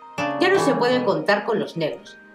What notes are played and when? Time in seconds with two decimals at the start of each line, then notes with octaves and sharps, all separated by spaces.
0.18 C#3 D4
0.54 E3 A3
0.92 B2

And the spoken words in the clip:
Ya no se puede contar con los negros.